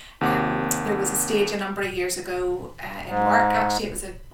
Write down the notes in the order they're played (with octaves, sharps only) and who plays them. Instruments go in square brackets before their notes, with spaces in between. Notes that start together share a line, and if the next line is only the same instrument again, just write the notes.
[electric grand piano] D#2 C3 F#5 D6
[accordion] G#2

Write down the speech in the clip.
um, there was a stage a number of years ago uh, in work. Actually, it was a